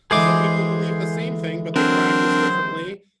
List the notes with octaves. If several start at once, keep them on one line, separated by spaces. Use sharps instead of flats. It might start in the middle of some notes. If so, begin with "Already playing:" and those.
D3 E3 G#3 G#4 C5 D6
F#3 C4 D4 A#4 C5